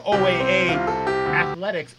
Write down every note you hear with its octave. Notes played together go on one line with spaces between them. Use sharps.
C2 C3 G4
C4
C2 C3 F4
A4
G4
D2 D3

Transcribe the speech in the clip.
OAA athletics